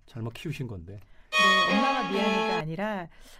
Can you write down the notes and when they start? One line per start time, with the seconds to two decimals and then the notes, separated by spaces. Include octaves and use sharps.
1.33 D#5 C#6
1.69 C#4
2.12 A3 G#5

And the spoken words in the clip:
잘못 키우신 건데. 네, 엄마가 미안해가 아니라